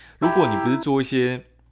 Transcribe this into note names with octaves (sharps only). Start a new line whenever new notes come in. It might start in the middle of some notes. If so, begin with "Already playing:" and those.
E4 G4 A#5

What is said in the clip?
如果你不是做一些